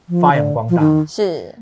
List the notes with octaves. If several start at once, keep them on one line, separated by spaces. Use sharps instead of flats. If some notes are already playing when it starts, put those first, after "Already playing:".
F3
D3
F3
D#3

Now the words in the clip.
发扬光大嘛？是。